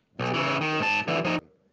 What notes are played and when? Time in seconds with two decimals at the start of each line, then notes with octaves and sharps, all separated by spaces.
0.19 B1
0.34 C#3 E3
0.61 D#3
0.79 G#2 A5
1.08 D3 E3
1.25 F3 D#4